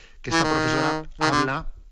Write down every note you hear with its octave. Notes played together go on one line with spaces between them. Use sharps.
E3
D#3
D#3
D3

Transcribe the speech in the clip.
profesora habla